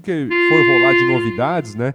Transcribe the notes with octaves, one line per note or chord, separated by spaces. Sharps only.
F4